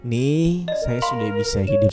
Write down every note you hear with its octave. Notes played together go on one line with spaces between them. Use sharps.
D5 D#5
A#4
F5 B5 C6
C#5 E7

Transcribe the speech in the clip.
nih, saya sudah bisa hidup